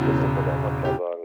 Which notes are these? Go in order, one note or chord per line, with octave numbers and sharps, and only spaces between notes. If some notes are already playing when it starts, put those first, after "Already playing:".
Already playing: E1 E2 C#3 F#4
G4